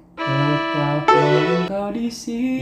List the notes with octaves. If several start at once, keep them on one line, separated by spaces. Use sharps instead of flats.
E4 D5
F#4 A4 B4 E5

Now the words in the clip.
tetaplah engkau di sini.